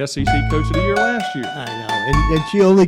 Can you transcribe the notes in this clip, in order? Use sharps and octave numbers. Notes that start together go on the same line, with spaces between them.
G#2
A1 A2 F#5
C#6
C#5
F#5
F#5
F#5
A5
A5
G#1 G#2 C#6
A5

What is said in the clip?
SEC Coach of the Year last year. I know, and and she only